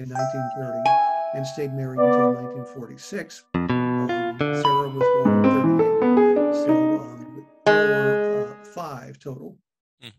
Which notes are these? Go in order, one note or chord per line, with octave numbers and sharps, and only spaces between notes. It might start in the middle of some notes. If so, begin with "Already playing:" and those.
E5 G5
G#5
B3 D5
F2
B2
F4
D3
B5
B4
G#2
C4
E3
A4
B3
G#4
D4
D#4
G#3